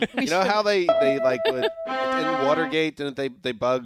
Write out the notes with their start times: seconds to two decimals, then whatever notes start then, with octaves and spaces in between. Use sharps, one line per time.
0.89 E5
1.87 C4